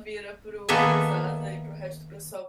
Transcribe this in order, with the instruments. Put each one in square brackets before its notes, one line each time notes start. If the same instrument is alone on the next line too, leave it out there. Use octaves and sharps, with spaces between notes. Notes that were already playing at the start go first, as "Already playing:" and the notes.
[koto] D#3 A#3 B3 A4 E5 G#5